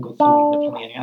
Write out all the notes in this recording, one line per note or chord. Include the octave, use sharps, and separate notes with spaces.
D4